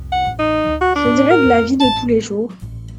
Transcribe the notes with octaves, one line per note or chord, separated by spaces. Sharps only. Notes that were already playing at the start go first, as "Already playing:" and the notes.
F#5
D#4
F#4
D4
A#4
A5